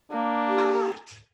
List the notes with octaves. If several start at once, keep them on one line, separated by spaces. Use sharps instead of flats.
A#3 D4
G4